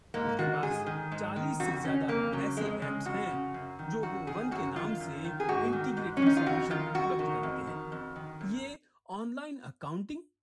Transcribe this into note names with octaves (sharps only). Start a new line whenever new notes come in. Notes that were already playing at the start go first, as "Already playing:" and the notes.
G#2 A#3
D#3 F#4
G#2 G#4
D#3
G#2
D#3
F2 F#4
C#3 C#4
F2 A#3
C#3 F#3
F2 G#3
C#3 G#3
F2 F#4
C#3
F#2
D#3
F#2 F#4
D#3 G#4
F#2 F#4
D#3 F4
F#2
D#3
G#4
G#2 F#4
D#3
G#2
C#4
D#3 D#4
F4
F2 F#4
D#3 F4
F2 F#4
D#3
F2
D#3
F2
D#3
F#2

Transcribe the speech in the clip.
उसके पास 40 से ज़्यादा ऐसे एप्स हैं जोहो वन के नाम से इंटीग्रेटेड सॉल्यूशन उपलब्ध कराते हैं। ये ऑनलाइन अकाउंटिंग